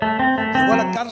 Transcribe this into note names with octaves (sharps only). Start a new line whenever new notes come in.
A3
C4
A3
C4
F#3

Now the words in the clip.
Llegó a la,